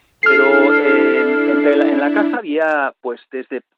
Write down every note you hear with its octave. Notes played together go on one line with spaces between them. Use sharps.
D4 E4 A4 F6 C7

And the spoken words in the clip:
Pero eh, entre en la caza había, pues desde